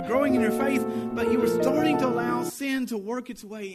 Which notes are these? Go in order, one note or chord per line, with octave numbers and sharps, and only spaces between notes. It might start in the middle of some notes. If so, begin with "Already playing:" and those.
Already playing: C4 F5
A3
D#5
A#2 F#4
A4
A#2
C4 A4
A3
A#2
A#2
A#4
A3 A4
F3 A#4
D#4 D#5
C#3 F#5
A3 A5
F3
D#4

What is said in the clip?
growing in your faith, but you were starting to allow sin to work its way